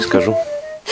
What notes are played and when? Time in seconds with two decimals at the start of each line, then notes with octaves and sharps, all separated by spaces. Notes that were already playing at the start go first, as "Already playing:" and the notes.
Already playing: F4 A4
0.10 D5
0.27 E5
0.44 D5
0.61 D#5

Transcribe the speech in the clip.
скажу.